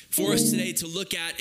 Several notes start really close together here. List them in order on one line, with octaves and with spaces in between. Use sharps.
D#4 G#3 D3 A#3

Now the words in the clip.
for us today to look at.